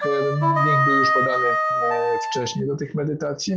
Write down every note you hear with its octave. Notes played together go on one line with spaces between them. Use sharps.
D5
E4
D#5
D#5
A5